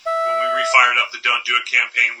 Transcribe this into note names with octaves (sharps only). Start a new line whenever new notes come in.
E5